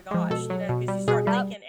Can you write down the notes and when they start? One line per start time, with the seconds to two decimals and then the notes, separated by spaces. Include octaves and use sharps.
0.11 F3 G#3
0.30 B2 A4
0.50 F#3
0.69 B2
0.88 G3
1.08 B2 G#4
1.27 G3